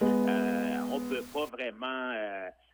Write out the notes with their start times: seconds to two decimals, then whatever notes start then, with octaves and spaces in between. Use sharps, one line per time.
0.01 G#3 B3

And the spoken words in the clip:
euh, on peut pas vraiment euh,